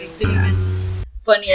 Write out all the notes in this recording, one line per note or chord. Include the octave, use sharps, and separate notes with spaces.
F#2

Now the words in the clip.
makes it yeah. even Funnier.